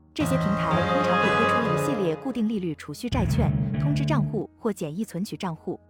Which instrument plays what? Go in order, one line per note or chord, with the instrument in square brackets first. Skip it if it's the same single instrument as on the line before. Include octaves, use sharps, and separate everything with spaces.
[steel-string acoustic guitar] D2 A2 E3 [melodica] C#4 C5 D#5
[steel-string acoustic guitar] G2 [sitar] F3 [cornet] G#4
[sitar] F2 C#3 B4
[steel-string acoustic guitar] D3 [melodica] D5
[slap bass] A#1 E2 A2 C3
C2 D3 E3 A3
D3 A3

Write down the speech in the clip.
这些平台通常会推出一系列固定利率储蓄债券、通知账户或简易存取账户。